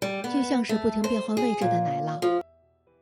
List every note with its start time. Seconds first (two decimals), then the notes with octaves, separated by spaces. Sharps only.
0.02 G3
0.24 B3
0.69 A3
1.04 C5
1.37 G#4
1.61 A#2
2.22 F3